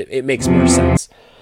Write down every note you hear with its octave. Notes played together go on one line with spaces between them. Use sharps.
E2 C3 F3